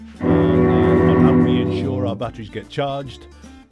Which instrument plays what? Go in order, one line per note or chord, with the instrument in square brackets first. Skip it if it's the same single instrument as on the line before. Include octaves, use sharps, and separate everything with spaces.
[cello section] E2 [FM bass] G2 [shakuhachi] F#4